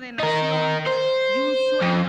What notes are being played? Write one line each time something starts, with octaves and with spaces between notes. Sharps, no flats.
D#4 A#4
C5
F2